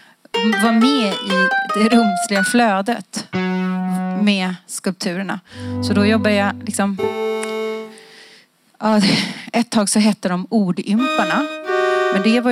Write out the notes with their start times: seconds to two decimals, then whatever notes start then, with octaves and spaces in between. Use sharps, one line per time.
0.34 A#4
0.52 G4
0.65 A#3
0.81 A4
1.11 B4
1.30 C5
1.51 G5
1.69 D#5
1.92 F5
2.35 F#6
3.34 F#3
5.51 G2 B3
6.99 A3 G4 A4
10.98 D#4 D#6
11.65 F#4 G4 D#5